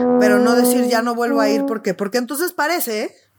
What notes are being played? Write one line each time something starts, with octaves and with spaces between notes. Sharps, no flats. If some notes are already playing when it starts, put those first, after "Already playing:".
Already playing: B3
C#4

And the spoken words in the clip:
Pero no decir ya no vuelvo a ir porque, porque entonces parece,